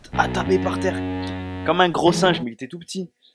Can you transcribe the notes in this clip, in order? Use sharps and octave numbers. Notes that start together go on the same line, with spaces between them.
B1
F#2 C#4
E3 F3 G#3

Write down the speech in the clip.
à, taper par terre. Comme un gros singe, mais il était tout petit.